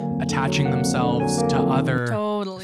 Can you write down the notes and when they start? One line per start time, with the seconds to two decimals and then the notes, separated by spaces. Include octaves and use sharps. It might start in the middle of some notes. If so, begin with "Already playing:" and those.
Already playing: D3 F#3 A#3 G#5
0.11 F2
0.29 D3
0.48 F#3
0.65 A#3 F#5
0.83 F2
1.02 D3
1.20 F#3 G#5
1.38 A#3
1.56 F2
1.74 D#3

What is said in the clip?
attaching themselves to other totally.